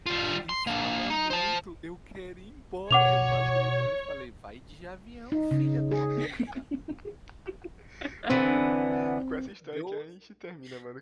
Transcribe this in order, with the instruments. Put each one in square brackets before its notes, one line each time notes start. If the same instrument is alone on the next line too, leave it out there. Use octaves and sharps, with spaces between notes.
[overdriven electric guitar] G3 F4
C6
A#3 D4
D#4
C5 A5
[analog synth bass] B2 [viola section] C#5 [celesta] F#5 D6 F7
[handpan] D#4
C#3
G#4
[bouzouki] D3 E3 B3 [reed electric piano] C4